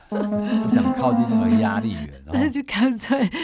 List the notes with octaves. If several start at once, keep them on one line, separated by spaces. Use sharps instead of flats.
G#3
G#3
A3
B3
C4
B3
A#3
A3
A3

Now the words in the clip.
不不想靠近那个压力源，那就干脆